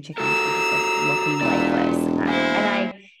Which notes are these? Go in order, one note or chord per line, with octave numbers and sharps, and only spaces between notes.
F#4 A4 A#4 A#5 E6
E1 F4 D5
A#3 E4 C5 G#5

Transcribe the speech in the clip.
chickens were just like looking lifeless. And I and I